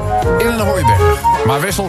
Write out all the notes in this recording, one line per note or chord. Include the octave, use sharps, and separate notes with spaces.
F#5
A#4
C#5
A#5
G#4
A#5
A4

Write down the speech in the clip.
in een hooiberg. Maar Wessel